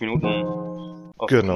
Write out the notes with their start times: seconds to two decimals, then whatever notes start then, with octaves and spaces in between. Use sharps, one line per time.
0.15 D#3
0.23 F3 D#4 G#4 C5 F#5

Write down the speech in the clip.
Minuten auf genau.